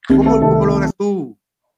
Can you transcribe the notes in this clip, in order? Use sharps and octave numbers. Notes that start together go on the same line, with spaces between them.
C2 C3 D#3
A3 A4
C2 C3 D#3 A3 A4